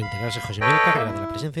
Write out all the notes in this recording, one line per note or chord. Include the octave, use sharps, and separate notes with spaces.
F5 B5
A4 B4 C#5 D#5 G5
A#3 E5
E4